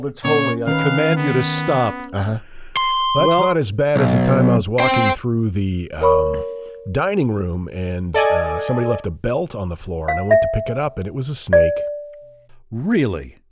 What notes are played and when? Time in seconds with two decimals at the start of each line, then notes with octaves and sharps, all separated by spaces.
0.25 A#2 C#4 C#5
0.67 D#3 C#4 B4 F5
1.17 B3
2.77 C6
3.96 B1
4.79 C5 G5
6.01 A#4 C#5 B5 C#6
8.14 A4 D5 D#5 G#5
10.08 F5
10.31 E5
11.53 D5